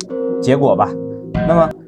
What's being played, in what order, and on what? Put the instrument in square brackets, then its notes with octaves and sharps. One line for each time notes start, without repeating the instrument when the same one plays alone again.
[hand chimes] C4 A#4 C5
[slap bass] A1 F3 G3 [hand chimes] D#5 F#5 G6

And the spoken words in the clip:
结果吧。那么